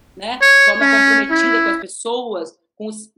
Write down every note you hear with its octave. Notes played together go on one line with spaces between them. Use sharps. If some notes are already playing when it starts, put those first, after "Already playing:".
C#5
C#4
E4